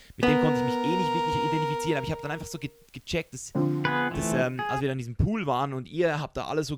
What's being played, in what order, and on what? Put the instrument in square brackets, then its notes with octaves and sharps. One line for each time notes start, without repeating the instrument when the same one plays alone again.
[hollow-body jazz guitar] B3 [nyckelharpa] A#4 A#5
[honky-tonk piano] D3 F3 C4
[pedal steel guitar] B3 G#4 B4
E3 A3
G#4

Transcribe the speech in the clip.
mit dem konnte ich mich eh nicht wirklich identifizieren. Aber ich habe dann einfach so ge gecheckt, dass das, ähm, als wir dann in diesem Pool waren und ihr habt da alle so